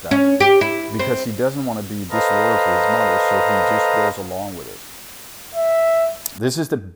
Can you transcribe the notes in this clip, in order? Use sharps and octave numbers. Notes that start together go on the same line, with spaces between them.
C#4
G4
E4
C4
A4 B4 C5 D#5 F5 A#5
E5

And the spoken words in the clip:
that because he doesn't want to be disloyal to his mother, so he just goes along with it. This is the